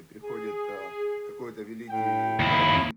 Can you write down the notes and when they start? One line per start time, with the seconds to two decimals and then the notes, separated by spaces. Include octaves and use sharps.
0.24 G#4
1.90 A2 G5
2.40 D#2 E4